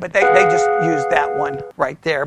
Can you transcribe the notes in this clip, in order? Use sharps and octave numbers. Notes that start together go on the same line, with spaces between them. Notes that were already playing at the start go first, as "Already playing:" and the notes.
G#4 B4 F5 F#5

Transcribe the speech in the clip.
But they, they just use that one right there.